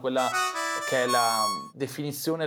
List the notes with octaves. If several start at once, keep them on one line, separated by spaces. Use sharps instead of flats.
E5
F#4 F#5 D#6
E4 D5
D5
C#6